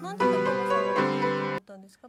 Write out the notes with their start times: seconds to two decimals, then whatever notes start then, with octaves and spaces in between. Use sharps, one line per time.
0.20 B2 G3 B3 B4
0.46 C5
0.70 C#5
0.96 D3 G3 C4 C5
1.22 B4